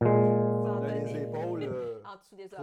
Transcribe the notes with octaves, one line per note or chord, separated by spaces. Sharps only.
A#2 G#3